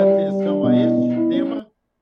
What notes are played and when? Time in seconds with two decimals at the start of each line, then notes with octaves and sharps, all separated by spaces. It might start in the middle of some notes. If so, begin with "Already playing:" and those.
Already playing: G3
0.11 G3
0.28 G3
0.45 D4
0.63 B2
0.80 E4
0.98 B2
1.16 E4
1.33 C#4